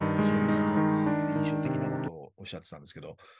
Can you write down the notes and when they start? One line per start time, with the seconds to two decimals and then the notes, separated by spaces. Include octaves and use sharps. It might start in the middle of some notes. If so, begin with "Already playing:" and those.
Already playing: G2 D#3 D#4
0.19 G#3
0.48 D#4
0.77 D#3
1.06 D4
1.36 D#3
1.65 C3